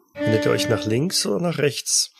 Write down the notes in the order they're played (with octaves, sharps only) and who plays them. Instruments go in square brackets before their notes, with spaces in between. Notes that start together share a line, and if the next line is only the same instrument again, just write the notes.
[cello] D4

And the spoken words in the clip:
Wendet ihr euch nach links oder nach rechts?